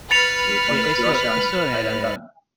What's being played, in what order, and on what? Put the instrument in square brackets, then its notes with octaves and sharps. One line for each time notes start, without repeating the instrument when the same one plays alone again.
[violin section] B4 F6 [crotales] A6 C#7 F7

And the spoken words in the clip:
eh, cuando Eh, se eso, vayan eso me, adelantando.